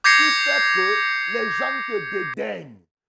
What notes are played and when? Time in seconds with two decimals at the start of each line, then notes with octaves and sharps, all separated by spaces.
0.04 D6 G6 G#6 A#6 C7 C#7